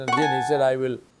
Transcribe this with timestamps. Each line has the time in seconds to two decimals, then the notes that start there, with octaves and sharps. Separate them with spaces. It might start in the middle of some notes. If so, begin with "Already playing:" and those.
0.08 F#5
0.13 C#6
0.17 A5
0.22 G#5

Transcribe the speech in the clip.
al jinn, he said, I will,